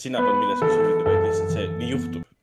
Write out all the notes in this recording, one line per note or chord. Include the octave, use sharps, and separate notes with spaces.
B3 B4
E3 A4
F#2 A4
E3
B3